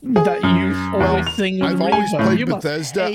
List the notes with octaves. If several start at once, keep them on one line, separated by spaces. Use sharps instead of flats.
G#4
F#2
E2
F7
C#4
G#5
A2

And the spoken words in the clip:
that you always sing with I've always reverb? played You Bethesda.